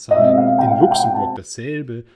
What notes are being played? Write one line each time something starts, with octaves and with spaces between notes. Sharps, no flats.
D#5
B2 G#3 C4 E5
E5
F5
G5
F5
F#5
G5
F#5
A5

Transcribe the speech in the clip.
seien, in Luxemburg dasselbe